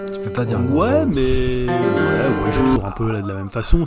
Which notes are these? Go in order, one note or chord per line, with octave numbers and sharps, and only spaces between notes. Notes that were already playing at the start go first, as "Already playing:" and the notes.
Already playing: G3
F3
G3
D#3
D3
D3
C3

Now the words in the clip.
Tu peux pas dire. Ouais, mais ouais, ouais, il joue toujours un peu là, de la même façon.